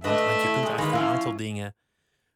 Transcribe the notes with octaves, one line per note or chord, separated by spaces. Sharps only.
A3 D4 B4 D#5 E5
E4
G#3 G#4
D#3 G#3 A#3 B4
F3 C#4 E4 F4 F5